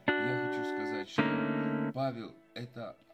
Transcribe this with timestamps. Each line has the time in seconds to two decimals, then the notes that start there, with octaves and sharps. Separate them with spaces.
0.08 D4 F#4
1.18 D3 A3 A#3 C#4 D#4